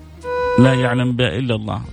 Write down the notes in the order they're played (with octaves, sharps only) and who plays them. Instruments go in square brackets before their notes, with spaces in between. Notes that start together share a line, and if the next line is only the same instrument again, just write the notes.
[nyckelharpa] B4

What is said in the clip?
لا يعلم بها إلا الله.